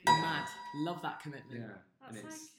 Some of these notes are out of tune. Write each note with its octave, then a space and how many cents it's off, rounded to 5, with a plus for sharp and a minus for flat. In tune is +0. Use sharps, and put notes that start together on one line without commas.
B5 -35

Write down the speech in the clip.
Yeah. Mad. Love that commitment. Yeah, That's and like